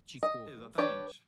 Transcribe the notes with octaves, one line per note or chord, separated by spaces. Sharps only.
D#5
D4 G4 B4 C#5 D5